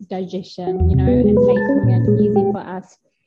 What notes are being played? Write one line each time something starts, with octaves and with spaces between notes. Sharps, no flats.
F#4
E2
C3
B3
G#3
B4
A5
C#4
A#2
G#3
G#3
G4